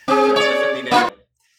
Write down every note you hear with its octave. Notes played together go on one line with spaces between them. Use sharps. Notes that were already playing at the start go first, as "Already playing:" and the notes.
C4 G#4
C#5 D5
A#3 D4 F4